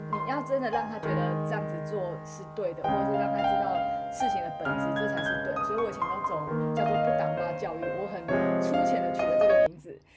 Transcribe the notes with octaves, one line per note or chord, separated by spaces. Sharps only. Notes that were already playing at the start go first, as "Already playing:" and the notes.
Already playing: D#3 G#3
C6
G#5
D#3 G#3
C#3 G#3 G5
F5
F5
G5
F5
G5
C#3 G#3 F6
G#6
G#6
G6
D#6
C#6
C6
C6
D#3 A#3
F5
D#5
F5
C#5
C5
C5
C3 F3 G#3 C#5
F5
D#5
D#5
C#5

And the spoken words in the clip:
你要真的让他觉得这样子做是对的，或者是让他知道事情的本质，这才是对。所以我以前都走叫做不打骂教育，我很粗浅的取了这个名字。